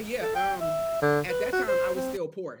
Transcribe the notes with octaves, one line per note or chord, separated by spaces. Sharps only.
A4
G5
E5
D3
B4
F#4
C5
C4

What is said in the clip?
Yeah. Um, at that time I was still poor.